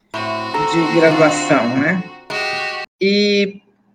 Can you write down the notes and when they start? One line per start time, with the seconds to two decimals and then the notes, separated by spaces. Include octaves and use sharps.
0.14 A2 C4 F#4
0.54 A4 A#5
1.07 D3 F4
2.30 G#3 F#4 G4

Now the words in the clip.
de graduação, né? E